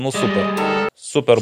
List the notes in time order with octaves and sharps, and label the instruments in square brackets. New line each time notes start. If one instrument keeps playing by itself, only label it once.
[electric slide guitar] G3 G#3 [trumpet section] D5 D#5
[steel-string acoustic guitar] D3 D#3 A#4 [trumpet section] B3 A4